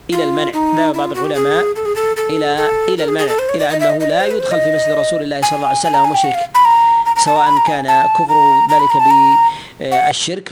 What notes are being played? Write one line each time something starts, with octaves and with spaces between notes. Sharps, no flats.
F4
D#4
E4
F4
F#4
G4
G#4
A4
G#4
A4
A4
A4
A#4
G#4
G#4
A4
C5
C#5
D5
D#5
E5
D#5
D#5
D5
C5
B4
C5
D#5
G#5
G#5
A#5
G#5
G5
F#5
F5
B5
A#5
A#5
A#5
A5
A#5
B5
A#5
G#5
A5
A#5
A#5
B5
A#5
A5
A#5
F#5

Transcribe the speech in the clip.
إلى المنع ذهب بعض العلماء إلى إلى المنع إلى أنه لا يدخل في مسجد رسول الله صلى الله عليه وسلم مشرك سواء كان كفره ذلك بالشرك